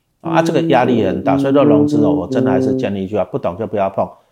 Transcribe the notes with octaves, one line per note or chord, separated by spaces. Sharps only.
E3
C2
C#3
D3
D3
C3